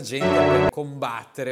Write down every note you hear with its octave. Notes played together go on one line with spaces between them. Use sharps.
F#2 D3 F#3 E5